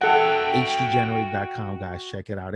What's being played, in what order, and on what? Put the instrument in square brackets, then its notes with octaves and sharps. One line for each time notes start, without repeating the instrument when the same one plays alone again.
[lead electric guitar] F#4 E5 [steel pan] A4 F#5 [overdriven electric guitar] G5